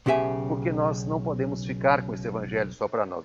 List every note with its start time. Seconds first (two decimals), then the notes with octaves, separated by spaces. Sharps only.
0.06 B1 C#3 G4 E5 G#5